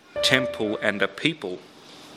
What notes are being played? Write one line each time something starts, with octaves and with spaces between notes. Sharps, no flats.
D5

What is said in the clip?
temple and a people.